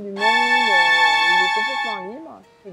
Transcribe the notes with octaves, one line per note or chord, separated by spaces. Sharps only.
G#5 A5 C#6 A6